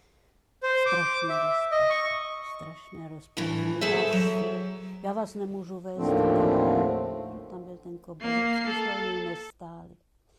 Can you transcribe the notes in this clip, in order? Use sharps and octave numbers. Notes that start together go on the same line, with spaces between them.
C5
D6
E5
D#5
C#6
D2 A2 E3
G#4 A4 C5 E5
F#3
D#2 A2 D3 F3 A3 C4
A#3 C7
A4